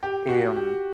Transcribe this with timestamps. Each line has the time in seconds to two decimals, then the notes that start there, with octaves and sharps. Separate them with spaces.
0.03 G4
0.29 F#4
0.56 G4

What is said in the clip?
em,